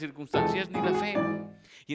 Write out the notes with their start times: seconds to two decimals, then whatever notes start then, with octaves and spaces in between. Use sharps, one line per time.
0.33 E2 C3 F3 G#3 A4
0.74 G#1 G#2 E3 G#3 G#4
0.84 F#4
0.94 G#4
1.14 G#1 G#2 E3 G#3 D5